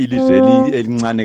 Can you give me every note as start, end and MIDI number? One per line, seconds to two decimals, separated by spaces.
0.14 0.67 60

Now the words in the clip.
ilizwe elincane